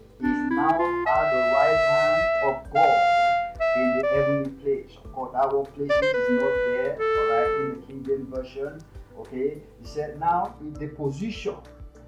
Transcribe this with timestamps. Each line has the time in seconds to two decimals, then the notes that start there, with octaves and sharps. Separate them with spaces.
0.23 D4
0.50 E4
0.79 F4
1.06 E5
2.76 F5
3.61 E5
4.03 D5
5.90 D5
6.02 C5
6.14 B4
6.99 A4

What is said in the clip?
is now at the right hand of God in the heavenly place. Of course, our places is not there, all right, in the King James Version. Okay, he said, now in the position